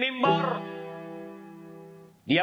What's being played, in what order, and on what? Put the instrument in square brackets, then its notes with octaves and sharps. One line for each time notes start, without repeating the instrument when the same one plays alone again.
[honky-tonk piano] E3 G3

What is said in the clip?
mimbar, dia